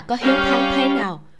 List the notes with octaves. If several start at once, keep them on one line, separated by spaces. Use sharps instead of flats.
G3 C#4 F5 G5